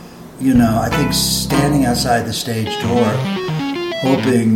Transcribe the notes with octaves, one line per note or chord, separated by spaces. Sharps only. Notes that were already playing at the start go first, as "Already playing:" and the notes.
F#1 G2
C2 E3 A4 B4
D#3 F3
G#4
F#2
A3
C3
G3
F#4
D#3
C#4
F4
E5
F#3
A2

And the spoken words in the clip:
You know, I think standing outside the stage door, hoping